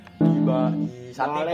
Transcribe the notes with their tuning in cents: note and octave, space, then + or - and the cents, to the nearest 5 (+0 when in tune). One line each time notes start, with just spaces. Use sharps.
E3 +0 A3 -45 D4 +0